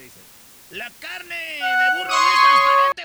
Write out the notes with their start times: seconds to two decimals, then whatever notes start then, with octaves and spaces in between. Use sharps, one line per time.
1.62 F#5
2.09 C#5 C6 C#6 D#6